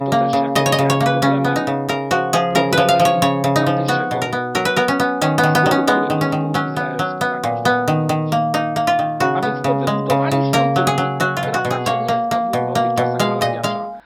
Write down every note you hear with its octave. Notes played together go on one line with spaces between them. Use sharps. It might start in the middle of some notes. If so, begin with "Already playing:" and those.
Already playing: C#3
A#3
C#3
C#3 D#5
C#5
D#5
C#3
C#5
A#3
B4
C#3 C#4
B3
D#4
C#3
C#3 A#4
F3 F#4
F3 G#4
C#3 A#4
F3 B4
F5
F3
C#5
C#3 C#5
C#3
D#4
F3
B3 F#4
B2
A#4
B3
F#3 A#4
B4
B3 A#4
C#4
B3
D#3 C#4
B3
D#3
B3
D#3
C#4
G#3 B3
D#3
C#4
D#3
F#3 C#4
B3
F#3
B3
A#2
B3
D#3
D#3
A#3
A#3 D#4
A#3
F4
D#3
C#3 F#4
B3
C#3
G#3
C#3
C#3
A#3 A#4
F#3
G#4
F#3
F#3 F#4
F4
B2
F#4
B2
G#4
A#3 C#5
A#3
A#3
B2
A#3
B2
G#3 F5
A#2 D#5
G#3 F5